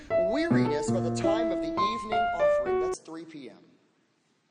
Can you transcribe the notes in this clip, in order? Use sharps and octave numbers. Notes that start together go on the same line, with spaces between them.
E5
B2
A4
A#2
E4
C6
F5
D5
F#4